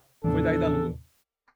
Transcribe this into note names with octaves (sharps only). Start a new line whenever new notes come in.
D#2 A2 C3 E3 F3 B3 D4 A4